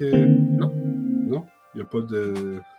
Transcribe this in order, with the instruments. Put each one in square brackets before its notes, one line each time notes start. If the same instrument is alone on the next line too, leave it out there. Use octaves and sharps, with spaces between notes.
[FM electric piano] D3 D#3 A#3 C4